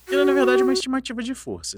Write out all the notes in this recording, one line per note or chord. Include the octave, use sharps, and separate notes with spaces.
F#4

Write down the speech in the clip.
Aquilo, na verdade, é uma estimativa de força.